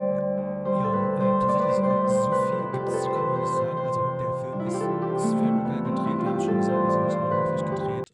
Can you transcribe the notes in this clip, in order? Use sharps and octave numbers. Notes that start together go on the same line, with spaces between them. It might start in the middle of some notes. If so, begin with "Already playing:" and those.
Already playing: D2 G3 C5 D5
D3
D2
G3 C5
A4
A2 B4
G3 C5
A2 D5
B4
C5
G3
C5
D5
A2
C5
C3 B4
A4
F2
G4
F2 B4
A4
C5
E3 B4
C5
C3
C5
F2
C5
C3
F2
G3 D4
E4
F4
G4
E3 A4
G4
C3
A3
F2
A3
E3 B3
C4
G2
E4
G2 F4
G4
G3 A4
C5
E3
D5
G2
C5
D3 B4
D2
G4